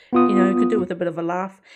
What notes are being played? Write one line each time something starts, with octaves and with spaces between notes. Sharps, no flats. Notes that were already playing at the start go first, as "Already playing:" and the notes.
B3 F4 D#6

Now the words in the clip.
You know, could do with a bit of a laugh.